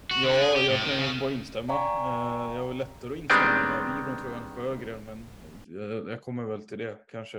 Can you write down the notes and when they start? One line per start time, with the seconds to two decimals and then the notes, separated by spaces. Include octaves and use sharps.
0.11 F#4
0.23 D3
0.42 G#4
0.56 G4
0.69 A2
0.83 D#3
0.98 C#3
1.68 D5 F5 G5 G#5 A#5 C#6
3.30 D#3 G3 G#3 B3 C4 D4